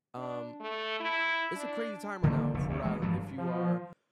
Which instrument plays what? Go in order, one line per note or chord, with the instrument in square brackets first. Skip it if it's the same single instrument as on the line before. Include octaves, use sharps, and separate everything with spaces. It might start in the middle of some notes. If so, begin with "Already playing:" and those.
[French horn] D4
A3
E4
D4
[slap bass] D3 D#3 G3 A#3
F1 D3
D2
E3 G#3
G2 F3 F#3
[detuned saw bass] F3